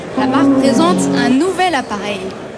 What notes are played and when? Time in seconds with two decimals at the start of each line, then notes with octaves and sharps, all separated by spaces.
0.17 B2 C4
0.35 C#4
0.52 C3 C4
0.65 A#3
0.76 G3
0.88 C#3 F#3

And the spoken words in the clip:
la marque présente un nouvel appareil.